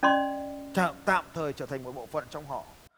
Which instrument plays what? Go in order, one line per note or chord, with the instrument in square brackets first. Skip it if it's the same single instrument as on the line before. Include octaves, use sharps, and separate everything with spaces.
[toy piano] C#4 D5 D#5 C6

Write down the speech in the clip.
Tạm, tạm thời trở thành một bộ phận trong họ.